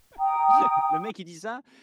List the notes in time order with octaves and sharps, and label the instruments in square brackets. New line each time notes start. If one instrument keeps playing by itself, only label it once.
[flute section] G5 A#5 D#6